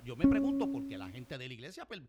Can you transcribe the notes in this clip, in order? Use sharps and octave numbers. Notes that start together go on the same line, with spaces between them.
C#4